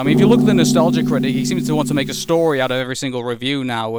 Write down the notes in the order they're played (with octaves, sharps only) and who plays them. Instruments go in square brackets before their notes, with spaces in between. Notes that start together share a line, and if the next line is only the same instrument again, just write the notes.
[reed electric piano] D3 G#3 A3 B3 F#4 G4